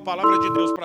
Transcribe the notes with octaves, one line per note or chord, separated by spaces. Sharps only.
E4 A4 D5 C6 E6
E4 A4 D5